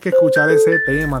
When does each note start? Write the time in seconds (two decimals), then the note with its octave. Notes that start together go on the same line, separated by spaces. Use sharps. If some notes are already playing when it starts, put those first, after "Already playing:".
0.12 C5
0.36 G6
0.50 A4
0.72 A6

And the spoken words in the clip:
que escuchar ese tema,